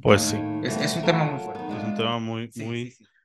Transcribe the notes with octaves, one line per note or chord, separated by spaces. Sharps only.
D#2 A2 D#3 A#3
B2 E3 F3 G3 A3
F#3 F4 F#4 A4 A#4
D#3 B3
G#3 D4 F4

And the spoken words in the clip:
Pues sí. Es, es un tema muy fuerte. Es un tema muy, muy,